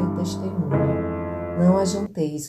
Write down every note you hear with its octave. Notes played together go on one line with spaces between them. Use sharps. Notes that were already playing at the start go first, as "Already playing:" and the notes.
Already playing: G1 G2 E3 G3
F2 E3 G#3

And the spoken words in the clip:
o testemunho. Não ajunteis